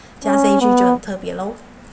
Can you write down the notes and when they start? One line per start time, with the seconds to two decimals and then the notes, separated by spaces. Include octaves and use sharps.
0.25 C#4
0.61 B3